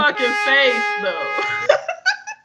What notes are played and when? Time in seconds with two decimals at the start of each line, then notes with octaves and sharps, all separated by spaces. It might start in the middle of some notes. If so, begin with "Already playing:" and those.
0.15 G#4
0.65 G#4
1.16 G#4